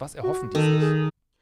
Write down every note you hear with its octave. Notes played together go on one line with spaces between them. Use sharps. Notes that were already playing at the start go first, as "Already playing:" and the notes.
F#4
D#3 A4
G#4